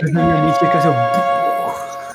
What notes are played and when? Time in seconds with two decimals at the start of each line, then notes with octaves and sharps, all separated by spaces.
0.17 C#5 F5